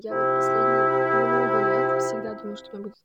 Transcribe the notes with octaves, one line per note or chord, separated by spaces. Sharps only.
C3 F3 E4